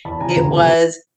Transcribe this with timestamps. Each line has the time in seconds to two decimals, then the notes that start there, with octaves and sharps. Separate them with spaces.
0.05 E2 A5 B5
0.21 C#3 F3 G#5 A#5
0.36 D2
0.52 C3 F3